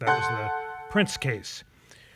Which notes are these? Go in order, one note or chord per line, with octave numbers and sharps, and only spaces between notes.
A4 F#5 C6 F#6 G6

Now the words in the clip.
That was the Printz case.